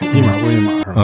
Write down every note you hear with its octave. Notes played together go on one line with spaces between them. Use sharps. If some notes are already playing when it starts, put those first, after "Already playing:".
D4
D4
D#4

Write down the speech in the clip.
一码归一码是吧？